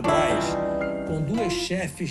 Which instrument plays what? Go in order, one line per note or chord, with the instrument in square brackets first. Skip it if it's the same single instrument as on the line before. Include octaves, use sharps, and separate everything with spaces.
[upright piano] D#2 D#3 F3 [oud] C#4 [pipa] D4 E4
[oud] C#3 G3 C4 [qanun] E3 D#4
[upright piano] F6 C7
[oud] E4 F4 [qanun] B5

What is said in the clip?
Braz, com duas chefes